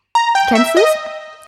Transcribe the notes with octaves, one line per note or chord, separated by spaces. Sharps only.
A#5
G5
E5
D#5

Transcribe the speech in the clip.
Kennst du's?